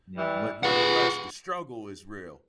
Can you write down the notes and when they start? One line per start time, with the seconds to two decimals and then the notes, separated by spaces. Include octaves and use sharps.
0.17 E3 G3
0.63 F4 G#4 B4 F#5